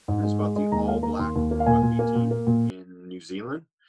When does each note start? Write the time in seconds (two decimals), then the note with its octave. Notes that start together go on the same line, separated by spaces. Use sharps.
0.08 G#2
0.23 G#3
0.40 G#3
0.56 G#3
0.72 D#2 A#5
0.88 A#3 F5
1.03 A#3 A#5
1.19 D#2 C6
1.36 D#2
1.51 A#3
1.60 F5
1.66 A#2 G#5
1.82 A#2
1.99 A#3
2.15 A#2
2.31 A#3
2.47 A#2